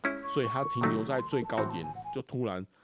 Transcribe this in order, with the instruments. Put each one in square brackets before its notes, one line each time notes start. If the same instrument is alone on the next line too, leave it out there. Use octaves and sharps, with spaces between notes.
[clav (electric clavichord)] G#3 C#4 E4
[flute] C#6
C#6
[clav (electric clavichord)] C3 D#3 F#3 A3 D#4
[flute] A5
C6
A5
A5
[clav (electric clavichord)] A2 E3 C4 F#4 [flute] C6
[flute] A5
G#5
F#5
G#5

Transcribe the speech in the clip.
所以他停留在最高点，就突然